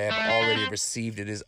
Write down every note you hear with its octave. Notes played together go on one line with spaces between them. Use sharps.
A3
F4
D4
C4